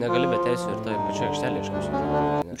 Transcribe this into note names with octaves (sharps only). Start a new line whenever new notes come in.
F3 F4
F3
A2
G2 D#4
D3
G2
D2 D4
C#4
D3
D4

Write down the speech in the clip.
negali be teisų ir toje pačioje aikštelėje, aš kaip suprantu, važinėti.